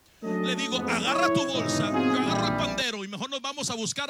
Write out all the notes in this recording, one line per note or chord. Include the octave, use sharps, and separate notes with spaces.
F#3 A3 C#4 D4 A4 D#5
F2 G#2 B3
E4 C#5
G#2 B2 D3 E3 D#4
B3 C4 D#4 F4 F#4 G#4
A#1 E3 G3